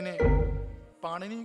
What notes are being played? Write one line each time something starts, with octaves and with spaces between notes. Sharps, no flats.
G1 D#2 C4 A#4 B6